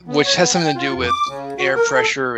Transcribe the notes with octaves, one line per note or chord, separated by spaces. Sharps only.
B3
C#5
B3
G5
F4
F2
D6
C#3
F#4
A#4
A4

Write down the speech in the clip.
which has something to do with air pressure